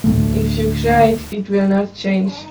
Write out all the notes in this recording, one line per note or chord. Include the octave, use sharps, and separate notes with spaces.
D2 A2 D3 A3